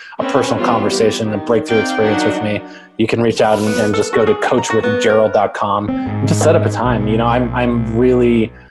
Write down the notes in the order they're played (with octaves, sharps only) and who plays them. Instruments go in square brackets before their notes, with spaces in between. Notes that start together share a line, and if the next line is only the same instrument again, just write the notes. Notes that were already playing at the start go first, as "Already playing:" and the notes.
[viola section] C4 C#4 B4
E3 G3 B3 C4 F4
G4
D#3
C4 D#4 D5 F5 G5
D#3 F#3 D4 D#4 F#5
[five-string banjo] B5
B3
A4
F#4
G#4
F#5
A#5
F#4
B3
A#4
[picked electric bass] C4
G#2
B1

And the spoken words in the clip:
a personal conversation, a breakthrough experience with me. You can reach out and, and just go to coachwithgerald.com and just set up a time. You know, I'm, I'm really